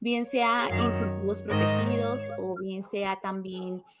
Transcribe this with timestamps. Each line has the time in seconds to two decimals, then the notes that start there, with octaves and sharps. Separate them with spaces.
0.28 C#5
0.69 F#2 D#3
1.50 G#2 D#3 D#5
1.90 C#5